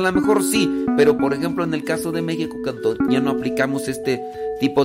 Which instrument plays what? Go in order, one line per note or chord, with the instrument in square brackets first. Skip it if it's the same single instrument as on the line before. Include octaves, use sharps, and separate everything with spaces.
[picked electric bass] D4
[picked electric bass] C#4 [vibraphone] F#4
[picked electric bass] C#4 [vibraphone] A4
[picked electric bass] B3 [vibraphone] E5
[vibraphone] B3 [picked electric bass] C#4
[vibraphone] B3
A4
B3
A4
F#4
[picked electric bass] C#4
[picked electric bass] B3 [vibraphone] A4
[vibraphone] E5
A4
F#5
A4